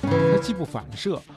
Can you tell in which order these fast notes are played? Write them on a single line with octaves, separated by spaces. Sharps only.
C#4 C#3 E3